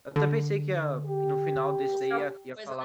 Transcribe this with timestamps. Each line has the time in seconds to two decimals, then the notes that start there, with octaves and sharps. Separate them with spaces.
0.16 D3
1.05 G4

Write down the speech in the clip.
Eu até pensei que ia, no final desse aí Mostrar ia, ia falar né?